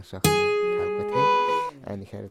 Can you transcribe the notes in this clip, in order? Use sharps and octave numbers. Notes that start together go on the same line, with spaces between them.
G#4 G#5
B4